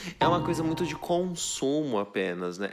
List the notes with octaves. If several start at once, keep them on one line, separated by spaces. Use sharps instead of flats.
D2 C3 D#3 A#5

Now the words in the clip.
É uma coisa muito de consumo apenas, né?